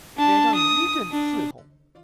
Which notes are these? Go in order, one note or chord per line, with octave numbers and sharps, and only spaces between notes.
D4 A5
D#6
D4